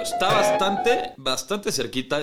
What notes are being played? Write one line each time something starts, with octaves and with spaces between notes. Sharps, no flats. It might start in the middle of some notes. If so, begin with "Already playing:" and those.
Already playing: E5
F5
D#3 F#3 A3 C4 F#5
G#5
G#5
G5
F#5
F#5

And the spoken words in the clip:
Está bastante, bastante cerquita.